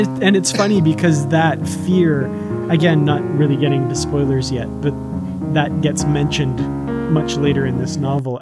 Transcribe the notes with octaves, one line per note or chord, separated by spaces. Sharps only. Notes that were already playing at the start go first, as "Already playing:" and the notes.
Already playing: C3
C3
C3
G#2
F4
D#3
F#2
G#3
G#3
A#2
F#3
A#2
D#3
F4
D#2
C3
G#3
C3
F#2
D#3
F#2
C#2
C#2
C#3
A#3
F4
F#2
D#3
C#4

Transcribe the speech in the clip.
it, and it's funny because that fear, again, not really getting into spoilers yet, but that gets mentioned much later in this novel